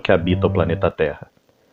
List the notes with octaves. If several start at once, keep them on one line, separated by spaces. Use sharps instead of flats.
G2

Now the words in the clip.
que habita o planeta Terra.